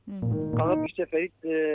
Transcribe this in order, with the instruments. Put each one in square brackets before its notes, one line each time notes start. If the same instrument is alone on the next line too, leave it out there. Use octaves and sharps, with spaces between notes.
[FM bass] A#2
[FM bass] G#2 [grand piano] D#3
[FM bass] A#2
[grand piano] D#4